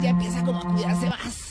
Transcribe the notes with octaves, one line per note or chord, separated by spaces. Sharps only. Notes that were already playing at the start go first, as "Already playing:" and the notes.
Already playing: F3
F3